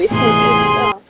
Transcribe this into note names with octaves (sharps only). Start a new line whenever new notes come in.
A2 C3 E3 G#4 C6